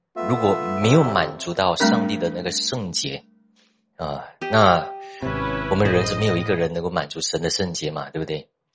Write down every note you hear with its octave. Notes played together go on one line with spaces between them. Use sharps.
A3 B3 F4 E5
A1 F2 C3
G3 A3 C4 D4 A#4
G4 D#5
G#1 C3 C#4 E4 B4
A2 G#3 G#4 C5 D#5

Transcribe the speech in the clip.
如果没有满足到上帝的那个圣洁啊，那我们人是没有一个人能够满足神的圣洁嘛，对不对？